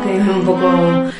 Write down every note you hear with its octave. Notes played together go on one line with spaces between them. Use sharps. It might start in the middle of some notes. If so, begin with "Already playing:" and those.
Already playing: B3
C4